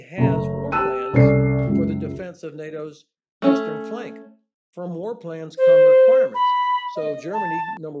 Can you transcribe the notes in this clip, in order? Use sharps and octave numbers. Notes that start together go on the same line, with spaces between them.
F#1 A3 A#5
G4 A5 E6 F#6 D#7
C2 C#4 A4 D5 C7
C#2 F#2
A3 C#4
C5
B5
D#5
A5